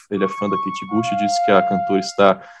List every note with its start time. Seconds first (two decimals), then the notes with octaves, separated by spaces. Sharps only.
0.18 C#6
0.91 F5